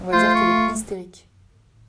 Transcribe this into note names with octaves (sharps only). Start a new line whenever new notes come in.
A3 F4 C5
C#6